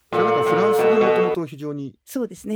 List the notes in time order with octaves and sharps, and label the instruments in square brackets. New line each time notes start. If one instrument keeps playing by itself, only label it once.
[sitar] A#2 [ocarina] A4
[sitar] A#2
B2
B2